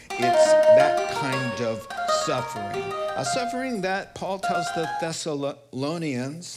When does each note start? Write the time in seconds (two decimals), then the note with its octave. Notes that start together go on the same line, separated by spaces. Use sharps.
0.10 G4
0.22 F4
0.33 D#4
0.45 D#4
0.63 D#4
0.80 F4
0.97 G4
1.15 A#4
1.32 C#5
1.90 G5
1.97 F5
2.08 D#5
2.21 C#5
2.38 A#4
2.56 F4
2.74 G4
2.91 D#5
3.08 G5
3.26 F5
4.43 F5
4.55 F5
4.67 G5
4.83 G#5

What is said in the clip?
it's that kind of suffering. A suffering that Paul tells the Thessalonians